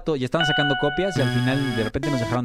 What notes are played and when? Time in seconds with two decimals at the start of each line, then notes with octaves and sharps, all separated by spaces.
0.40 F#5
1.16 B2 G#6
2.03 E4